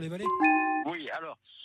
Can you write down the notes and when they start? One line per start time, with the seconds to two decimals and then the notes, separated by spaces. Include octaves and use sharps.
0.23 F#4 C6
0.40 D#4 G5 A6 D#7